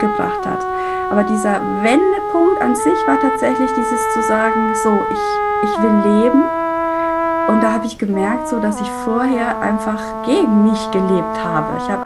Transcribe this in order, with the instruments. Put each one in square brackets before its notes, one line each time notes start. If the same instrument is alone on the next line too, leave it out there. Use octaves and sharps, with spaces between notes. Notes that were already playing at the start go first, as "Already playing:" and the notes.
Already playing: [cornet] G#4
F#4
G#4
G#4
A4
A4
G#4
E4
D#4
B3
A3
A3
B3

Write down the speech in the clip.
gebracht hat. Aber dieser Wendepunkt an sich war tatsächlich dieses zu sagen, so, ich, ich will leben. Und da habe ich gemerkt, so, dass ich vorher einfach gegen mich gelebt habe. Ich habe